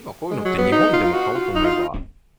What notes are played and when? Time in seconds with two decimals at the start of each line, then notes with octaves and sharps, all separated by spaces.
0.31 G#3
0.45 F#3
0.58 B3
0.72 D#4
0.93 F4
1.04 F4
1.14 F#4
1.35 F4
1.56 D#4
1.65 F4